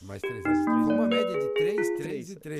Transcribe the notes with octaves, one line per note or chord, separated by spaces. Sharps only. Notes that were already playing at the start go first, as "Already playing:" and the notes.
G4
D#4
A#3
D5
B4
G#4
G#4
F4